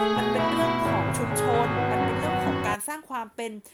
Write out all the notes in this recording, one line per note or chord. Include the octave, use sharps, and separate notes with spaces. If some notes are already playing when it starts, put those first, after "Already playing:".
Already playing: A3 G#4
B2
B2 E4
B2
G#1
G#1
G#1 G#4
G#1
B3 F#4
F#2
B3
F#2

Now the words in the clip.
มันเป็นเรื่องของชุมชน มันเป็นเรื่องของการสร้างความเป็น